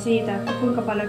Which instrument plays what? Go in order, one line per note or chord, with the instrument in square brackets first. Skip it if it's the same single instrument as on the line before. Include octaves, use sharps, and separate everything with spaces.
[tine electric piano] A#3
[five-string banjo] C5 C#5 A5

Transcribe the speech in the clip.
siitä, että kuinka paljon